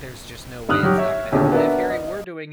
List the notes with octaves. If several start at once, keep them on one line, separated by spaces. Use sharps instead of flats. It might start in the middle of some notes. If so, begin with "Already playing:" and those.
G2 D#3 D#6 F6 F#6
F#3 G4
C#5 E5
A#1 D#2 B2 D3
B3 D4 F#4 A#4 E5
D#5